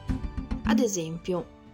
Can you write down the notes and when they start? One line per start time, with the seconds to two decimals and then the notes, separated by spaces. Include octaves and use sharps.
0.09 C4
0.23 D4
0.37 C4
0.51 C4
0.65 A3